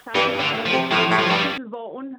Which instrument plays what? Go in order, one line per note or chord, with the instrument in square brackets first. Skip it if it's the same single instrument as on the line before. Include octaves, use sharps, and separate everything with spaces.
[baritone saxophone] G2 [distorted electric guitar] E3
[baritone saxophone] G2
[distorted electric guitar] D3
[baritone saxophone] A2
[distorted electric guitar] F3
[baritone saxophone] C3
[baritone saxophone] A2 [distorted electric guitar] F3
[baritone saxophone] A2
[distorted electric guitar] F3
[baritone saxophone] G2 [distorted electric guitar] G3